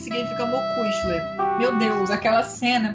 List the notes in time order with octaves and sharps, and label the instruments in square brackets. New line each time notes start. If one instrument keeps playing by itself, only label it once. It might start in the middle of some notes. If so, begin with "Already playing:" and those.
[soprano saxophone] E5
[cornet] F#4 [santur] G4